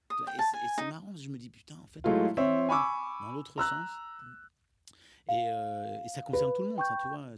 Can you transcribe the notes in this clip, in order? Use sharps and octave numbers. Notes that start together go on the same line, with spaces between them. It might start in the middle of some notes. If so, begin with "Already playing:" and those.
D#6
G5
A5
G#5
D#4
F#3 G#3 A3 E4 F4
C4 C#5 E5
G#5 B5 C#6 D6 E6
A#5 E6 F#6
F5
B4
G5 C#6 G6